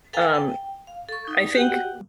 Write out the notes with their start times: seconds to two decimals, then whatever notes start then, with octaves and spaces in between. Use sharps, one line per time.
0.13 A4 B4 F5 G5 G#5 A#5
0.34 G5
0.87 F5
1.08 A4 C#6
1.28 D#4
1.54 F#4 G4 D#5 F#5 G5